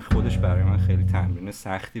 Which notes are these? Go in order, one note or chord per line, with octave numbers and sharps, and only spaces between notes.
A#1 F#2